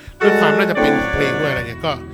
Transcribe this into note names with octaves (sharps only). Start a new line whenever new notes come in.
G3 G#3 F#4 A4
A2 D3 F#3 C4 C#5 D5
A#1 G#2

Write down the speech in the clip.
ด้วยความน่าจะเป็นของเพลงด้วยอะไรเงี้ยก็